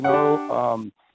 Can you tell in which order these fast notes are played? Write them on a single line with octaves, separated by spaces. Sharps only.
F#5 G4 D4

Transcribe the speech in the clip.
know, um,